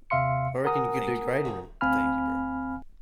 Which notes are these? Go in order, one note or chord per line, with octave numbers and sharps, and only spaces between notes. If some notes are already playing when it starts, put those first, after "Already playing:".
D#2 C3 E5 F5 C6 C#7
A#4 F#5 G#5 A#5 D#6
D2 C4 F5 G#5 B5 F6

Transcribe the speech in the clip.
I reckon you could Thank do you. great in it. Thank you, bro.